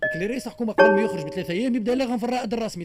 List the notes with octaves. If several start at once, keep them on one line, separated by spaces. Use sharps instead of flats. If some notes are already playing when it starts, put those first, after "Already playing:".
D#5
D#4 G4 G#4 C#5 A5 C#6